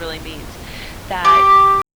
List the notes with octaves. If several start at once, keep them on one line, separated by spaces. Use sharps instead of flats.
G4